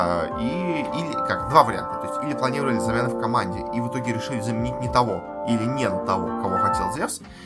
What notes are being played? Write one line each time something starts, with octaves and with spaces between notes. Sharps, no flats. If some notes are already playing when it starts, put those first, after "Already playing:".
Already playing: C3 A#3 C4
G3
A3 C5
D4
E3
A3
C4
E3
D4 D5
D3
A3
C4
A#2
F3
D4 G5
A#2
A3
A3
D4
F3
D4
C3
G3
D4
E3
A3
G3 F5
D4
D3
D4
A#2
A3
A3 G5
C4
A5
F3